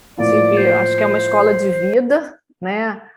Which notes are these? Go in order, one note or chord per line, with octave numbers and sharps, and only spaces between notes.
A2 F3 A#3 E4 D5
C5